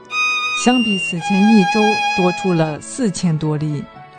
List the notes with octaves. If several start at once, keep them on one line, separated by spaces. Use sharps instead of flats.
D#6
F7
G#5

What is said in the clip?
相比此前一周多出了四千多例。